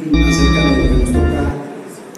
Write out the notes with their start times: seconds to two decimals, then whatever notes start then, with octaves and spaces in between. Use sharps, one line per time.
0.14 A#1 E3 D6 A#6
0.38 C2
0.82 F#1 D2
1.14 D#2 F4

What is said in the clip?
acerca de lo que nos toca